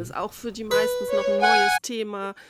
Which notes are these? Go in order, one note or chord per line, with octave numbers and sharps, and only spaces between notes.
B4
C#5
F#5 G#5